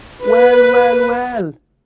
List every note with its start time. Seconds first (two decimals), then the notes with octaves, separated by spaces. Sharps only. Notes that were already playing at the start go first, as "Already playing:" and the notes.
0.24 B4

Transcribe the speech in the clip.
Well, well, well.